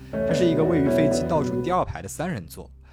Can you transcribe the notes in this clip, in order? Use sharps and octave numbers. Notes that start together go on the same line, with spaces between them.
E2 A3 C#4
B3 D4
B2 F#3
E2 D4 F#4
B2 F#3 C#4 E4
E2 B3 D4
B2 F#3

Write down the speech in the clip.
这是一个位于飞机倒数第二排的三人座。